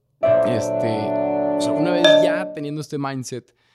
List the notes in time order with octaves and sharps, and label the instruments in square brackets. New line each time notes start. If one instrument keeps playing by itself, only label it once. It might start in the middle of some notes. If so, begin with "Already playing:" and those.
[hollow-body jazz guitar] A#2 C5 D5 [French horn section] D3 F#3 D4 [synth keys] E5
[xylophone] D#5